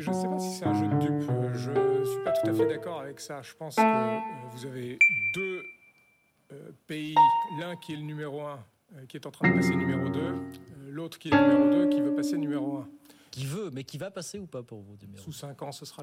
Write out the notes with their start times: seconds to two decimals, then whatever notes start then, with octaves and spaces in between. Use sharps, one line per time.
0.07 F#3
0.65 G#2
0.91 D3
1.28 B2
1.75 G4
2.27 E5
2.43 A2
2.59 A#4
3.77 A3
5.01 D7
7.16 A#5
9.43 F#2 C3 F3 A#6 C7
11.32 C#4 D4